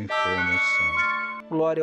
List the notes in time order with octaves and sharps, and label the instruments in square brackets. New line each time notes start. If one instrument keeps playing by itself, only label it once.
[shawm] G4 [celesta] D#5 A5 E6
[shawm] C#6 [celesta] F#6
[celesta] C6 F6 A6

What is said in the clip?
enfermo são. Glória